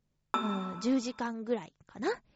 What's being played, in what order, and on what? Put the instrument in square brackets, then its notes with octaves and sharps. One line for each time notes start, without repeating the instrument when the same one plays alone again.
[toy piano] E6